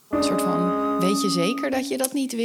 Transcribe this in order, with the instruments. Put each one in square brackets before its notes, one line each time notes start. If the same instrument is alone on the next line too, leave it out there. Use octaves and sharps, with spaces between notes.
[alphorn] G#3 [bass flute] C#4 [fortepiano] D4 [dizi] D#6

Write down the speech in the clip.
soort van... weet je zeker dat je dat niet wil?